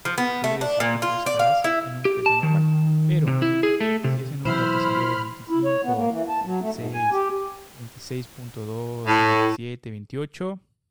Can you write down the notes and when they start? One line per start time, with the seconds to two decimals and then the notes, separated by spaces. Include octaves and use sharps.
0.05 F3
0.18 B3
0.44 A3
0.61 D4
0.80 A#2
1.02 F4
1.26 D5
1.39 F5
1.64 E4
2.05 G4
2.26 A5
2.43 D#3
3.27 C3
3.42 E4
3.63 G#4
3.81 A3
4.04 C3
4.45 B2 E3 F#3 E4 C5 B5 F6
5.50 E4
5.65 C#5
5.84 B3
5.97 A#3
6.11 E3
6.29 A5
6.45 F#3
6.61 A3
6.76 G#2
6.93 G#5
7.12 G4
9.07 A2